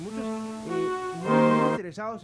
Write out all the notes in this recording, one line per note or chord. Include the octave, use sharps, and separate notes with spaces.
A3
F#4
D#3 A#3 G4 C5 C6